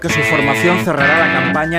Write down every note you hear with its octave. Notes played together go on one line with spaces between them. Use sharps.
A2 A3
F#2 E3 G6 A6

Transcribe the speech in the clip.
que su formación cerrará la campaña